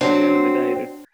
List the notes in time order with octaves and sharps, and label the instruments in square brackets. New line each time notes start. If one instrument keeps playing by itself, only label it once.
[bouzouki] F#3 C4 [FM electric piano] D4